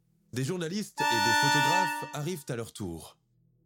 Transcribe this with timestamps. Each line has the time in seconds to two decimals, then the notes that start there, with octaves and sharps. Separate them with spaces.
1.00 D4 A5 A#5